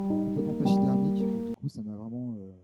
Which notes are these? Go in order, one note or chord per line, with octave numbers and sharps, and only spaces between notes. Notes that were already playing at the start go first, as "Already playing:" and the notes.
Already playing: G3
D#4
A#3
G3
A#3
A#3